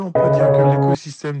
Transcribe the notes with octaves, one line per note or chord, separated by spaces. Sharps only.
C#3 B4 D#5
G#4 C#5
C#3
C#4